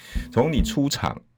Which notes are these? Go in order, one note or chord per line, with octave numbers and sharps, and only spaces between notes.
B3
A3